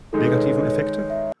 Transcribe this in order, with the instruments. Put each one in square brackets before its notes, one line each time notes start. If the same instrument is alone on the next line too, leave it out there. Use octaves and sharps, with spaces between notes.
[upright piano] D#3 G#3 D#4 [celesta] A4
[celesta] B4
C#5
C#5
D#5
C#5
E5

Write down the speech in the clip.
negativen Effekte